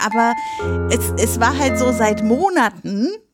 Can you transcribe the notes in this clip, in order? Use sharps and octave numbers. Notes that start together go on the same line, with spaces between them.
A5 C7
F2 G#4 F6
A3 D#5 C7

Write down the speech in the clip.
Aber es, es war halt so, seit Monaten